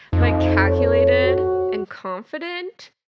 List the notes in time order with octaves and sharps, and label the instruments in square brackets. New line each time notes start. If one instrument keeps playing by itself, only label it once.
[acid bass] F2 [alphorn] D#4
[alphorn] C#5
F#4